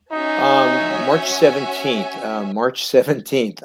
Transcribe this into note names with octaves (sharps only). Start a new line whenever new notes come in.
C#4 D#4 F#4 C#5 E5 G#5